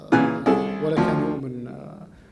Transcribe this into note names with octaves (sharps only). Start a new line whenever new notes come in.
A#2 C#3 E3 G#5 F#6
C2 E4 G#4 A4
D2 F3